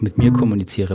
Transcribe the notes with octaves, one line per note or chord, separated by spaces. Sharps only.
B2 D3 B3